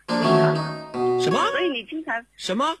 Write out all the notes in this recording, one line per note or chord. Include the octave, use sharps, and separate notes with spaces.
F3 A#3 D4
D#3 E3 F#3 A3 C#4
D#4
B2
C#5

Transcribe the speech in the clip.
经常了。什么？所以你经常什么？